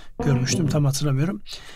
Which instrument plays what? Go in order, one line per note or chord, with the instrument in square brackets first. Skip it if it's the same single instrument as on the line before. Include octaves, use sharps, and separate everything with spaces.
[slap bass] D2 [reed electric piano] A#3 B3 A#4
[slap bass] F1 A#2 C#3
[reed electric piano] G#2 B2 G3
[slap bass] G#1 F#2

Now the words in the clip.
görmüştüm tam hatırlamıyorum.